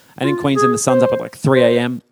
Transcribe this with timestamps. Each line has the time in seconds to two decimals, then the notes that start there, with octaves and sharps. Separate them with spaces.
0.24 F4
0.56 G#4
0.90 C5
1.55 C5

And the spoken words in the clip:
And in Queensland, the sun's up at like 3 a.m.